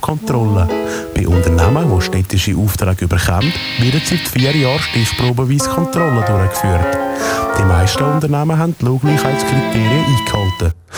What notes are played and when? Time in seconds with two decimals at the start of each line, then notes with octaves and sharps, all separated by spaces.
0.20 A3
0.69 E4 G#4 B4
1.32 E3 D#4 A#4 B4
1.61 G#4 A4 B4
1.79 F#3
3.42 C4 D#4
4.39 D#4 G4
5.59 C4
5.98 D#5
6.21 F3
6.56 G#5
6.82 C#3
7.00 G5
7.20 A3
7.37 D6
7.49 A#4
7.70 F#5
7.95 C4
9.05 A2 F3 E4 G4
9.85 B5